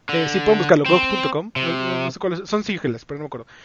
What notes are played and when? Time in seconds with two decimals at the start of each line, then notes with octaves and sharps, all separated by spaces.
0.09 D3
0.86 C4
1.56 C3